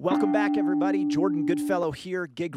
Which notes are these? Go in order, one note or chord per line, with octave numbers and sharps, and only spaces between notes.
D4 F5 G5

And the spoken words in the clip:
Welcome back, everybody. Jordan Goodfellow here, gig